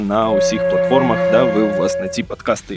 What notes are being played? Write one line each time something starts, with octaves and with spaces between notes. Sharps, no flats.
F3 C#5 F5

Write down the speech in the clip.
на усіх платформах, де ви власне ці подкасти